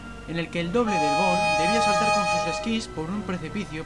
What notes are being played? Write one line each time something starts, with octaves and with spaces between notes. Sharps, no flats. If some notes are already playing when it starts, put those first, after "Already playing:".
D#5 G#5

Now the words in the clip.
en el que el doble de Bond debía saltar con sus esquís por un precipicio